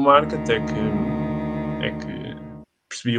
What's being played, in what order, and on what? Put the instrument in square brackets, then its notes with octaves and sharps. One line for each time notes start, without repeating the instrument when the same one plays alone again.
[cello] D2 D#3